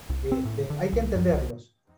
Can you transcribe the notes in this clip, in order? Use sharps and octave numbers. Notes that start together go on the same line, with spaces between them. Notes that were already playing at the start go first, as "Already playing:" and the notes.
C2
C4
A2
D3
C2
F#2
C2